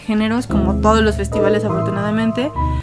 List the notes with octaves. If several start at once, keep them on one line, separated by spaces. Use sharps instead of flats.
D2 B2 E3 G#3 C4 E5
D4 D#4 A4 B4 D#5
A2 E3 A#4 E5 C6 D#6
D2 B2 D#4 B5